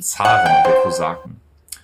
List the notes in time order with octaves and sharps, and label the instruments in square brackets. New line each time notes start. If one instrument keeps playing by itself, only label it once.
[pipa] F#5
G5
C5